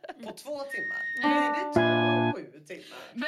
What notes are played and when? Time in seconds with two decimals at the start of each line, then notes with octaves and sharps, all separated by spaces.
0.71 A#6
1.23 D4
1.76 A#2 F4 B4 E5 G#5